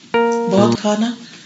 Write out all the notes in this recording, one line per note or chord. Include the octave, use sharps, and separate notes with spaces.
A#3 A#4
A#2